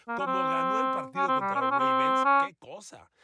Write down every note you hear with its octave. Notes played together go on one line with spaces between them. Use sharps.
A#3
C#4
C4
C#4
C4
G3
C#4
C4
C#4
C4
C#4